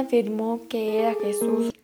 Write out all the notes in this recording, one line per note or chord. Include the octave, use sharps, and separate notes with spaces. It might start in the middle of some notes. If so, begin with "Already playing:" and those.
Already playing: E4
A4
G#4
G#4
A#3 A#4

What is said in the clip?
afirmó que era Jesús